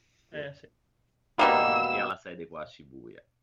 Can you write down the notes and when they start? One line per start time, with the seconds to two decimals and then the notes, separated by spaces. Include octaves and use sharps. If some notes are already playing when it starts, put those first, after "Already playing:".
1.39 B2 G3 A#3 E6